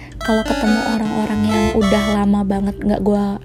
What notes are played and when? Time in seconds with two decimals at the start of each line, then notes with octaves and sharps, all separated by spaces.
0.21 E5 G6
0.45 C#4 D4
0.64 B3 C#4 F#5
1.05 D3
1.49 F4 A4 E5
1.81 D5 E5 C#6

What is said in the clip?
kalau ketemu orang-orang yang udah lama banget nggak gue